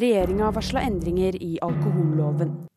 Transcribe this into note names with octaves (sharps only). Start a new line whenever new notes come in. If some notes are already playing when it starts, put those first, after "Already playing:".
D1 G#1 F#2 D4
D3 E3 F3 B3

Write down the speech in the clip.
regjeringa varsla endringer i alkoholloven.